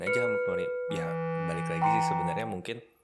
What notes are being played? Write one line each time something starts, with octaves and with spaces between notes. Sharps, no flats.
B4 F6 C#7
E3
G5 A#5 C6 C#7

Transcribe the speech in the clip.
aja sama pemerintah. Ya balik lagi sih sebenarnya mungkin